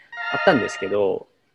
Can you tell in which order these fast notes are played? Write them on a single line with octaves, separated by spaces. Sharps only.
A#5 F5 A5 F6 D#5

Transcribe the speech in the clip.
あったんですけど、